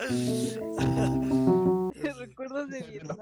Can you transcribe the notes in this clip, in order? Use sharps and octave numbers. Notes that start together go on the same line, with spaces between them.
B2
A3
A3
E4
C2
C2
C3
C3
F#3
F#3